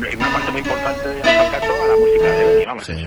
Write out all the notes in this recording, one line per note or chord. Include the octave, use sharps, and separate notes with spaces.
C3 B3
C#4
A#3 E4 E5
A4
E2 A4